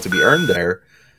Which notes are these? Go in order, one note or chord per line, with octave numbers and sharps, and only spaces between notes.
F#6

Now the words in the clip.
to be earned there.